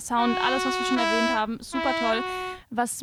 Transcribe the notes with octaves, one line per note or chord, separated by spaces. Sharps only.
F#4
E4
E4
F#4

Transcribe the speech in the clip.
Sound, alles, was wir schon erwähnt haben, super toll. Was